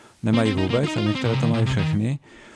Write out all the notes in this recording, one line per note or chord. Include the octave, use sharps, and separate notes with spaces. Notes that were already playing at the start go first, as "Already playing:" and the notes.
C4
C4
D#4
A#3
F4
D#4
F4
D#4
C4
A#2
C3
D#3
A#2
C3
D#3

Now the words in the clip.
nemají vůbec a některé to mají všechny.